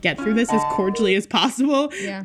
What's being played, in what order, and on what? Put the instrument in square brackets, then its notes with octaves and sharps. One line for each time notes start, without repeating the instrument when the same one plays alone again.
[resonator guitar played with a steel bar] C#4 F4
[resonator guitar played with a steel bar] D3 D#5 F#5 [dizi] A5
[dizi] A#4